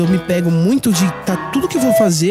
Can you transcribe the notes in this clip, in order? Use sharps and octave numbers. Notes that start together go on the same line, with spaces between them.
E3 B3
G2 C#3 G3 G#3 B3
F#2 A#2 D#3 F#3
E2 G3 E5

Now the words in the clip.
eu me pego muito de. Tá, tudo que eu vou fazer,